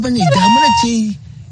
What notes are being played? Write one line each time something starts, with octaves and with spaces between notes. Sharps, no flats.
F#5
F5
C#5
B5
A#5